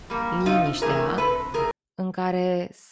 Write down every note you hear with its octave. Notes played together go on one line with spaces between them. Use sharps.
G3 A#3
C3 D#4 F4
E3 A3 G#4 A#4
C3 A4 B4
A3 G#4 A#4